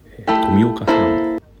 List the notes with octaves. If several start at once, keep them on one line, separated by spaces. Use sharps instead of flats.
A3 E4 G4
A#3 E4 A4 C5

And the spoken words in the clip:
富岡さん